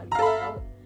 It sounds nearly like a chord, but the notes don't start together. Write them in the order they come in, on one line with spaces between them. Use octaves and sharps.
A#5 F5 A4 B5 E5